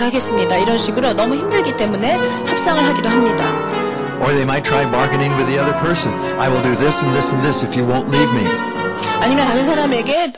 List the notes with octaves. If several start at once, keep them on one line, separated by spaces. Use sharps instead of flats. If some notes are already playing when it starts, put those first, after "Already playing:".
Already playing: G#3
G#2
A#4
F3
G#3
A2
E3
A1 A4
G#2
A#4
E3
C2
A#2
B4
F#3
C#4 A#4
F3
B4
G#3
F#2 A#4
D#3
A4
G3
B3 G#4
C#3
F#4
F#3
A2
F#3
A4
A3
D2 F#4
C#3
F4
F3
E2 E4
C#3
D#4
F#3
F#3 E4
F#2
F4
D3
C#4 F4
B2
G#3
C4
E3
A3
A#3 B4
D3
A#4
F#3
A1 A#4
G#2
A4
F3
B3 G#4
E3
G4
G#3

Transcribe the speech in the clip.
가겠습니다. 이런 식으로 너무 힘들기 때문에 협상을 하기도 합니다. Or they might try bargaining with the other person. I will do this and this and this if you won't leave me. 아니면 다른 사람에게